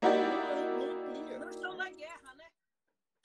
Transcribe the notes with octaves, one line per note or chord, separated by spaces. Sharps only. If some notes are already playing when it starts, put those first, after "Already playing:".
A#3 D#4 E4 F#4 G4 D5